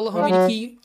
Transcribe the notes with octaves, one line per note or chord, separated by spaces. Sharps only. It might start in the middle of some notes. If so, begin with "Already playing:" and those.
F3
D4
F#3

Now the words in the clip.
Allah memiliki